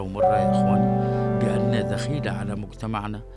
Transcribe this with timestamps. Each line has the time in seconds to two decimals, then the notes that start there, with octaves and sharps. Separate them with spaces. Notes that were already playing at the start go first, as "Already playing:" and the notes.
0.20 B2 G3 A3 C#5 F#5